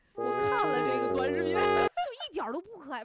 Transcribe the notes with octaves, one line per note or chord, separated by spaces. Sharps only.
A#2 G#4
B2
C#3
D#3
D#3
B2
A#2
F#2
G#4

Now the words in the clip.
我看了这个短视频，就一点儿都不可爱。